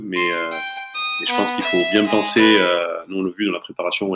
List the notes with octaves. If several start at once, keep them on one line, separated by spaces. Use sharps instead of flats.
C6
G5
D#6
B3
E5
G#3
B4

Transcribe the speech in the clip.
Mais, euh, mais je pense qu'il faut bien penser, euh, nous on l'a vu dans la préparation,